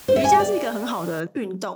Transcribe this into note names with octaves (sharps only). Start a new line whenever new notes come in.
C5
E5
G#5
G4
D5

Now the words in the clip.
瑜伽是一个很好的运动。